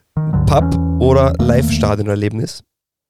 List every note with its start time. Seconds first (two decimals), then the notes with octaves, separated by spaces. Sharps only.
0.17 D#3
0.33 C#2 G2 D3 F#3
0.59 E2 E3 A#3 C#4
1.39 E2 D#3 A3 A#3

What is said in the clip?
Pub oder Live-Stadion-Erlebnis?